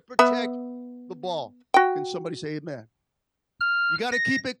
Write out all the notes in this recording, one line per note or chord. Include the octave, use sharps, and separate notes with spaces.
B3 E5 B5
F#4 G5
F6
A#6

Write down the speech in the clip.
protect the ball. Can somebody say amen? You got to keep it